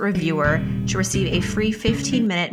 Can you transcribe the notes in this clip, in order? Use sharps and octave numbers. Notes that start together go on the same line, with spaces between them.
F#3
D#1 D#2 C3 G3
C2 C3
D#1 G2 G#3 A3
C#3 G#3
F#3 C4 D4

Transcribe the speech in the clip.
reviewer to receive a free 15 minute